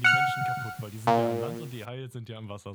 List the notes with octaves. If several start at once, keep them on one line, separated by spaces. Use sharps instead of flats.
F#5 F6 C#7
A#2